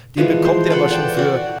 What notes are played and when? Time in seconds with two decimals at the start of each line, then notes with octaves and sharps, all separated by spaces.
0.17 E3 F3 G#3
0.45 C5
0.70 A4 B4 F#5
0.90 D5 G5 A5
1.17 F#4 D5